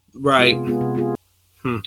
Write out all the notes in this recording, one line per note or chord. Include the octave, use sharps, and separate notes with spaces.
C3
G#3 B3 F4 G#4
C3
G#3 B3 F4 G#4
C3
G#3 B3 F4 G#4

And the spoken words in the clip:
right hmm.